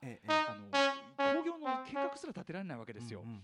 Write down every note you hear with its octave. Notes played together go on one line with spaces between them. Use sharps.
D#4
C#4
C#4
C4
C#4